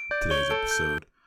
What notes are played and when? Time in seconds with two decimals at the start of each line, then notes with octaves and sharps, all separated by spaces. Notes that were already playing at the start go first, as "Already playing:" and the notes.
Already playing: D7
0.11 D5 G6
0.30 C#5 G7
0.51 A4 D7
0.71 G6